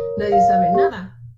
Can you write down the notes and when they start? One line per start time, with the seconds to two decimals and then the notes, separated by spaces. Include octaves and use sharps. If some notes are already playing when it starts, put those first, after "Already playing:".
Already playing: A#4 C#5
0.32 F5
0.75 G4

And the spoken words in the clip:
nadie sabe nada.